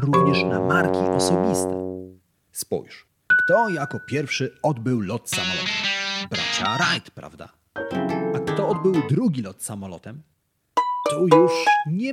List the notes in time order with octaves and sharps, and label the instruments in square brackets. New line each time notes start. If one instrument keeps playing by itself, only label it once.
[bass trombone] F#2 [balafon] F3 G4 C#6
[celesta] F#6
[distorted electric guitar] F#3 F#4
G#3 A4
G3
A#3 G#4
A#5
C3 F3
[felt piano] A#4 C#5 G6
[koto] C#3 C4 [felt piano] F3 F#3 E4
[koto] E3 A4
[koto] D#3 D4 E4 [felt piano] G#4
[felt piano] C6 D#6
[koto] B3 A4
[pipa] B5
D5
E3 B4
G#5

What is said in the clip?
również na marki osobiste. Spójrz, kto jako pierwszy odbył lot samolotem? Bracia Wright, prawda? A kto odbył drugi lot samolotem? Tu już nie